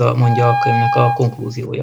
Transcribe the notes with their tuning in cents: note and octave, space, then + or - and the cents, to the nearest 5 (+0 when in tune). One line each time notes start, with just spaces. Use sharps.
G#5 -40